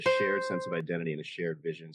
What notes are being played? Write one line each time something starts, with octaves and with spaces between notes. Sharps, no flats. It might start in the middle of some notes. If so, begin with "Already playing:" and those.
C5